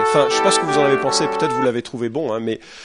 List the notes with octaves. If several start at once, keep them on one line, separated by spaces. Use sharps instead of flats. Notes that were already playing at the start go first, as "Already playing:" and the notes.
Already playing: F#4 A4
G3 B3 E4 G4
A3 D4 F#4 G4
G3 C#4 F#4 A4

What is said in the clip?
Enfin, je ne sais pas ce que vous en avez pensé. Peut-être vous l'avez trouvé bon, hein, mais